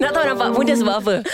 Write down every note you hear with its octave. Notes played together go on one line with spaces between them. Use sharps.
G3
G3
A#3
A#3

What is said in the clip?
Nak tahu nampak muda sebab apa?